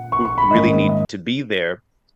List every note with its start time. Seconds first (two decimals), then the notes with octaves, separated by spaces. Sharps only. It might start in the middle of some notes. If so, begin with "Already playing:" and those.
Already playing: A#2 F#5
0.12 C#6
0.25 C#6
0.38 B5
0.51 G#2 D#3 A#3 C#4 D#5
0.89 D#5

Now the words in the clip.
who really need to be there.